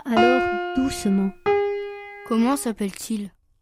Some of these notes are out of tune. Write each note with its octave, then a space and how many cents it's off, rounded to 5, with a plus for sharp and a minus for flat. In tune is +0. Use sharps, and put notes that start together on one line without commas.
F4 +20
G#4 -40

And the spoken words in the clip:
alors doucement Comment s'appelle-t-il?